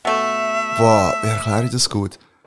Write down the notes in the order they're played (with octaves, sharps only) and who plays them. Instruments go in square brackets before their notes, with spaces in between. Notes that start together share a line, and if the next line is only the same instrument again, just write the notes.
[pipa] B2 A3 [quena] E5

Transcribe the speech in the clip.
Boah, wie erkläre ich das gut?